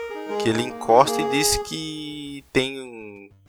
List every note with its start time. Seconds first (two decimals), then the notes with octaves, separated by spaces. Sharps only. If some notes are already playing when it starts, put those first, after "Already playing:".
Already playing: A#4
0.10 D#4 G#4
0.29 G#3 G#4
0.48 D#4 G#4
0.68 A#3
0.87 D#4 F#4
1.06 A#3 G#4